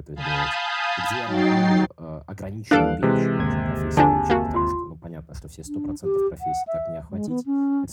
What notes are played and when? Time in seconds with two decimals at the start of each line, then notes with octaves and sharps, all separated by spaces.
0.15 F5 G#5 A5 B5 D#6 G6
1.25 F#3 D#4 G5 A6 C7
2.71 D#2 E3 G3 D4 A4 F5 F#6 D7
3.03 C3 E3 G#3
3.39 G1 D#2 G#6
3.97 D3 F3 D4 G#5 A5
4.30 A#3 F#4
4.54 F4 C6
5.67 D4
6.03 G4
6.41 F#5
6.67 E5
7.10 G#3
7.29 B3
7.46 C#4